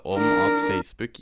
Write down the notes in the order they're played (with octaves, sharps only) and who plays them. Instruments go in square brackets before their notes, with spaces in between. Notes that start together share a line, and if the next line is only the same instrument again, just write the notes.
[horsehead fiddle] D4 A#4